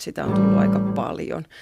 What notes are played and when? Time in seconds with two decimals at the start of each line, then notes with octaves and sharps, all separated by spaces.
0.23 A1 G3